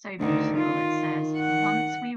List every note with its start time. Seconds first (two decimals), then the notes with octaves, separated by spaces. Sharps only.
0.20 D2 D3 D#3
0.56 D#3 F4
1.38 F#5